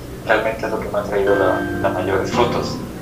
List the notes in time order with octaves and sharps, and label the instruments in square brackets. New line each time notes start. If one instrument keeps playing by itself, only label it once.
[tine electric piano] G2 F4 G6
[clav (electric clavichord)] D#2 B3 C4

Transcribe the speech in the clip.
realmente es lo que me ha traído los mayores frutos.